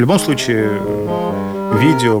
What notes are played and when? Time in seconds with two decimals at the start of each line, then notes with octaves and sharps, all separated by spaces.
0.14 D#3 G#3
0.37 C3
0.60 G3
0.83 G#2
1.06 F3 G#3
1.29 G2
1.52 G3
1.70 G#4
1.75 C3 A#4